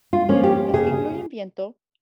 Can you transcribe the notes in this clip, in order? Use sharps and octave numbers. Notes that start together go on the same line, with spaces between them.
F4
F3 A#3 C#4
G4
C#3 G#4